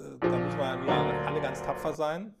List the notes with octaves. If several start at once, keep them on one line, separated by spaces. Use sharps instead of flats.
A#1 A#2 F3
D2 D3 F#3 A#3 D4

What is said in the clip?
da müssen wir ja alle ganz tapfer sein.